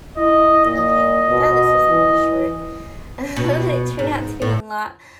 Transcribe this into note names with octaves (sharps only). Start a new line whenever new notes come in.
E4 D#5
A#2 D#5
B2
E3
B2
G#2
A2